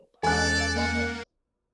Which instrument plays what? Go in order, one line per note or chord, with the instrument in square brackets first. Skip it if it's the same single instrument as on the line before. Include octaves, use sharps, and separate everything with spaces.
[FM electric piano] E2 G#3 C#4 [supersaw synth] A4 [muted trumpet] D5 [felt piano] G#5 F#6
[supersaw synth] A#3 [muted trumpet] F#5